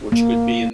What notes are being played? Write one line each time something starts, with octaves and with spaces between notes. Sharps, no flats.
A#3